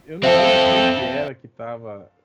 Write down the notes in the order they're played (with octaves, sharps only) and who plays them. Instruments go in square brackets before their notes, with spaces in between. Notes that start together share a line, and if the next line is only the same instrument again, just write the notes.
[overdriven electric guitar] C4 A4 [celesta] C5 E5 F5